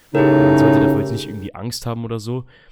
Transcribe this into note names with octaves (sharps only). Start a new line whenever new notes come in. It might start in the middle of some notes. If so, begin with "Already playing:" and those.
A2 C#3 D#4 G4 A#4